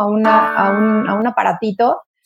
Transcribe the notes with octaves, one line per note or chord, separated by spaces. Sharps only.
A3 D4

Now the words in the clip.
A, una, a, un, a un aparatito